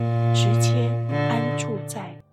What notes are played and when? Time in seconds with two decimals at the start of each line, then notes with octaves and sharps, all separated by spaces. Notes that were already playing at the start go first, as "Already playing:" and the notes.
Already playing: A#2
1.11 D3